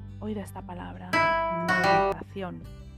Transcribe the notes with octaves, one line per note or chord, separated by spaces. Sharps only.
E4
F#4
G3